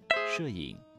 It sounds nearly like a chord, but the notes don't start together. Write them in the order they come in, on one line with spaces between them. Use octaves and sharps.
E5 C5 G#4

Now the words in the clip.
摄影、